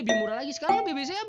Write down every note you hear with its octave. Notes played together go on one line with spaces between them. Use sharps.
E5
G5